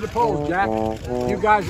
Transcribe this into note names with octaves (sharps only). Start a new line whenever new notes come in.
D3
A2
B2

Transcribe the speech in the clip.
the polls, Jack. You guys